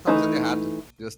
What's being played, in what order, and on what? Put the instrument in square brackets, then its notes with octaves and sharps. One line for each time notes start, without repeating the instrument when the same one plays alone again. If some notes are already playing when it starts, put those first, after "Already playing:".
[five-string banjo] E3 A3 D#4